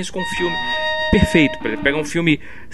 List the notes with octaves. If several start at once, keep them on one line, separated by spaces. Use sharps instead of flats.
A#5
B2
D#5
D4 D#4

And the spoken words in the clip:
isso com um filme perfeito. Por exemplo, pega um filme